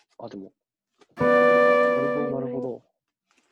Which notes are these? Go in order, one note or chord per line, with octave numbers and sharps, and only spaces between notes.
B3 D5